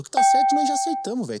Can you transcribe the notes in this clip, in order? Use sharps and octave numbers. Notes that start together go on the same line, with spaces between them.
G5